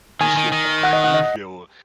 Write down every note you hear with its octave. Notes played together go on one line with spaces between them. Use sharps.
D#3 G#5
D#3
D#3
F#5
D#5
F#5
D#5